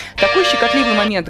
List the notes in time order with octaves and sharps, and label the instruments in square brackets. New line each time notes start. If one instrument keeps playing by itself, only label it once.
[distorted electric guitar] A#3 [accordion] D5